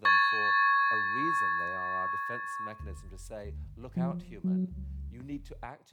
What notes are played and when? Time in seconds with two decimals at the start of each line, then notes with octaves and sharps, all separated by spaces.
0.05 C#6 G#6 A6
2.80 D2
2.95 F1
3.44 D2
3.65 G1
3.96 F3
4.16 D1
4.44 F#3
4.71 C#2
5.31 E1